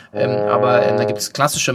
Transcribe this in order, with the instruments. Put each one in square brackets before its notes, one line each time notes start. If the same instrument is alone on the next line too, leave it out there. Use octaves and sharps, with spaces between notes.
[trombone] G#2